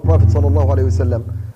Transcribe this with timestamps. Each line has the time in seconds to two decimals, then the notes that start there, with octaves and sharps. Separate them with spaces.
0.04 F2 A2